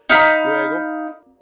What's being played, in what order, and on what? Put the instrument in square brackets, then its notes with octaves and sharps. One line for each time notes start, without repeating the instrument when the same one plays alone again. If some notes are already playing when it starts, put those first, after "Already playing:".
[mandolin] D#4 F5 B5